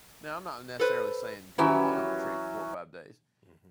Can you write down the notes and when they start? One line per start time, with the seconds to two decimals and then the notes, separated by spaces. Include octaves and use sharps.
0.79 A4 B4 C5
1.58 D#3 E3 F#3 C#4 E4 G4